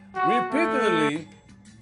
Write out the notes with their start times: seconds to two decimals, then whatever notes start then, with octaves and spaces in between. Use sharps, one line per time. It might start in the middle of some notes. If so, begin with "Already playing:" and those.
0.15 F#4
0.51 A3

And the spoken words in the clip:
repeatedly